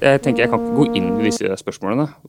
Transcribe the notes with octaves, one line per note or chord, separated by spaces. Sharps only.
A#3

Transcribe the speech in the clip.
Jeg tenker jeg kan ikke gå inn i disse spørsmålene